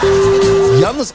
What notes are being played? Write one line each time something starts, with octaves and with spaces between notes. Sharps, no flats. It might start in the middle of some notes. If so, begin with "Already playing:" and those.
G4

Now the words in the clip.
Yalnız